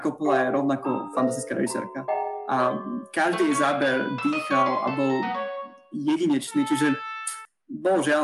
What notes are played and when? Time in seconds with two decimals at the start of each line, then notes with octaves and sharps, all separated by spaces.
0.25 G4 F5 G5
0.84 D4 A#5 D#6 E6
1.13 A4 B4 C5 E5
1.66 F#4 A#5
2.08 G#4 D#5 E5 F#5 G5 A#5
2.57 F#4 C#5 D#5 C#6 D6
3.33 A3
3.51 C#4
3.63 A#3
3.82 B4
4.18 E6
4.33 D#5
4.51 C#4
4.66 C6
4.87 A4
5.10 A#5
5.23 B3
5.34 C#5
6.50 A4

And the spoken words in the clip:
Coppola je rovnako fantastická režisérka. A každý záber dýchal a bol jedinečný, čiže bohužiaľ,